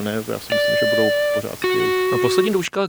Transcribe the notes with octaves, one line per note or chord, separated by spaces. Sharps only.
D5
F#4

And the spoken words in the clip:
ne, já si myslím, že budou pořád skvělí. No, poslední douška